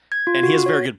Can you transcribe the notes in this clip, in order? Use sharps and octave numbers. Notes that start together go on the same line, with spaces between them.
G#6
F4
F#4
C#5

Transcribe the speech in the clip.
And he has a very good